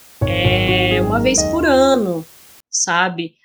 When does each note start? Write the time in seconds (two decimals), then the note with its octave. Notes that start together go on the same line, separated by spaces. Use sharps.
0.21 G#1 C#5
0.45 G#1
0.68 G#1 F#4
0.91 F#2 G#4
1.14 G#3 A#4
1.37 D#2 D#5
1.60 D#2 F4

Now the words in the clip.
é, uma vez por ano, sabe?